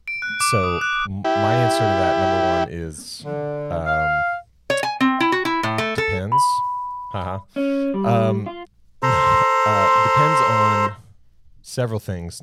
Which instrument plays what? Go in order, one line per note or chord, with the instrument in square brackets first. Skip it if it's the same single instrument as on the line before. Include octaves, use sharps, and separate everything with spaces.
[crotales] D7
F#6
D6
D#6
F#6
[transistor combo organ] E4 G4
[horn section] D3
F5
[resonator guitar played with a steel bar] C#5
G#5
C4
E4
F#4
E4
A2
A3
A4
[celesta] B5
[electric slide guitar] C#4
G3
F4
[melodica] A4 C5 A#5 C6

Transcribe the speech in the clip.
so m- my answer to that number one is um, depends. Haha. Um, no, uh, depends on several things.